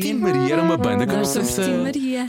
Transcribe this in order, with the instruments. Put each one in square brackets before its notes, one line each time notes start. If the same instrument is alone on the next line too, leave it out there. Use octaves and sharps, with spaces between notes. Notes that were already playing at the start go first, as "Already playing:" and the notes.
[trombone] F#4
E4
B3
C#3
B2
A2